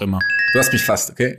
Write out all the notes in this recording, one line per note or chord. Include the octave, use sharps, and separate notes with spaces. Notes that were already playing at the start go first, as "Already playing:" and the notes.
G#6
E7
A#6
G#6